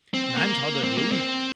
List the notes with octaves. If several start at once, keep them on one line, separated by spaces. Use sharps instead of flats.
C4
A#3
C4
A#3
C4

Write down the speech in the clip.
南朝的刘裕。